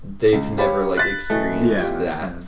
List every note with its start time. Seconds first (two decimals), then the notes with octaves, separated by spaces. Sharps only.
0.32 C#2
0.58 G4 C#5 F5 B5
0.97 F#6 A6 B6
1.30 B2 E3 A3
1.77 F4 G4